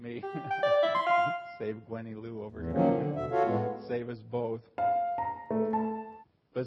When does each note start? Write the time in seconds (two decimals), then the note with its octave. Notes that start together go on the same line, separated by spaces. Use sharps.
0.23 G4
0.50 G5
0.63 D5
0.83 E5
0.95 C6
1.07 F5
2.52 E2
2.72 D#3 F3 F#3 A#3 C#4
2.91 D3
3.16 E2 B2 E5
3.31 F4 F#4 A4 C#5 F5
3.46 A2 G#3 B3
4.78 F5
5.18 A#5
5.50 A3
5.73 A5